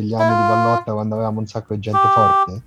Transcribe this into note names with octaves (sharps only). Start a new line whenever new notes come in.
E4
F4
G4